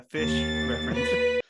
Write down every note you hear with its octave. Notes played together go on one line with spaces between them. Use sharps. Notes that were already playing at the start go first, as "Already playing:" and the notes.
D#2 A6
B4